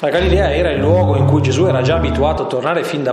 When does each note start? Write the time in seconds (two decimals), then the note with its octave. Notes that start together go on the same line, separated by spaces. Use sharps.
0.17 D2
0.76 G2
1.14 C#3
1.50 C3
1.90 D#2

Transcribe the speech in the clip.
La Galilea era il luogo in cui Gesù era già abituato a tornare fin da